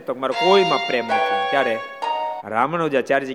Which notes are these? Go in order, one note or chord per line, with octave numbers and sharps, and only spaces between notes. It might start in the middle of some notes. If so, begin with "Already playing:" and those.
F5 A#5
B4 C#5 E5 G5
D#5 F#5 A#5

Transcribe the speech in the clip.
તો મારે કોઈમાં પ્રેમ નથી. ત્યારે રામાનુજાચાર્યજી